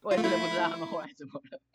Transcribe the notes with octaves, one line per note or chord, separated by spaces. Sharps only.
F4
A3
E4